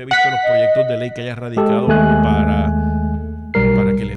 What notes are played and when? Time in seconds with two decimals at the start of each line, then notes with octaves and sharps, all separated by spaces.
0.11 F#5 B6
0.44 D#5
1.57 G#3 G4 A4
1.87 D#2 G#3 A3 G#5 F#6
3.54 B1 G3 A#4 C7